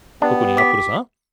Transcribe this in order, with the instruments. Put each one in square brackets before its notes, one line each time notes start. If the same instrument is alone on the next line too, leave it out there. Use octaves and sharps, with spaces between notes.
[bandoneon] B3 [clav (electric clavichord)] D4 [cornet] G4
[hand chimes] D6 B6